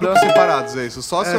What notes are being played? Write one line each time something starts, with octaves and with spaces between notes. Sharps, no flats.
F5
G#4
E5
G#4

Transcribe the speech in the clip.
grupos separados, é isso. Sócio é, É.